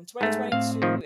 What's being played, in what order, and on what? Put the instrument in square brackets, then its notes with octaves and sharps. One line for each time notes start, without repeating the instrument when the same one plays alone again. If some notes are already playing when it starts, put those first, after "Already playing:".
[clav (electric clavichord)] G#2 A3
[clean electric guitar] A2 C4 [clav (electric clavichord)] F5
[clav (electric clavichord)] D#3 F3